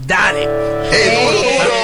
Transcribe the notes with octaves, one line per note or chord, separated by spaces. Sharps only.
A2 D3 D5 E5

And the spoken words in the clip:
Dale.